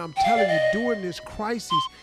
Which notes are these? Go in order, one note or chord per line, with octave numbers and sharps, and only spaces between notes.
G5
F5
D5
D#5
C6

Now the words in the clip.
I'm telling you, during this crisis,